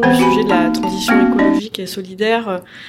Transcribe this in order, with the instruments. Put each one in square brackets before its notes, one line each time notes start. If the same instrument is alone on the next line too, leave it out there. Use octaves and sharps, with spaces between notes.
[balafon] E3 B3 C4 B4 C5 F#5
F#4 G4 G#5 B5
A#3 D#4 A5
A5
A#3 B3 C#4 F#4
C#4 D#4 D5 D#5